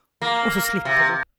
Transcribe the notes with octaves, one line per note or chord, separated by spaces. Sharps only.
A#3
C3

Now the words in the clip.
Och så slipper du